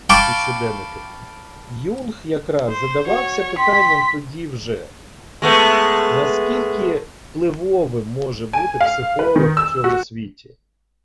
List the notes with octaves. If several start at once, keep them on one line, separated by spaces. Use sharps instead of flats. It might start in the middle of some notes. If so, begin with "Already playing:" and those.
F5 G5 A5 B5 C#6 D6
C5
F#4 C#5
G5 C6 B6
G#3 A3 B3
G#5
F5
B4
D#3
E6
F#4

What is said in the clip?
ці щоденники. Юнг якраз задавався питанням тоді вже, наскільки впливовим може бути психолог в цьому світі.